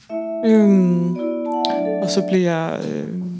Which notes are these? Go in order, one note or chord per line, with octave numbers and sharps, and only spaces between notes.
A3 E4 E5
B3 F#4
B3 E4 D5
A5
F#5
E5
F#3 A3 D4 D5
A4
D5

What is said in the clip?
Øhm, og så blev jeg øh,